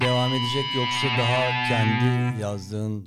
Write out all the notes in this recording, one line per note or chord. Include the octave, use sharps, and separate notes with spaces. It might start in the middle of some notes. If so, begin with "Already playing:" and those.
B2 B5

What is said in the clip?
devam edecek yoksa daha kendi yazdığın